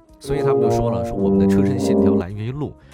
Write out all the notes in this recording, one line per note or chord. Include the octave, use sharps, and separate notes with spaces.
A#2 C#3 G#4
A#2
G2
G3 G#3 A#3 C4 C#4